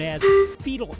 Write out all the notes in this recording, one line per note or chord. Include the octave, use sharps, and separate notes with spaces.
G4